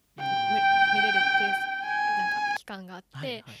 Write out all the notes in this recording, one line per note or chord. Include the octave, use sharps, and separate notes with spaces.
G5
G#5